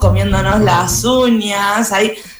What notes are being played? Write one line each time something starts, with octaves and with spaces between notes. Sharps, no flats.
G2
C3
C3
A#2
A#2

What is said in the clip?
Comiéndonos las uñas, ahí